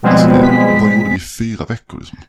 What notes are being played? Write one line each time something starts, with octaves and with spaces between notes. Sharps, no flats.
B2 F3 G3 G#3 B3 C4
G#3 B6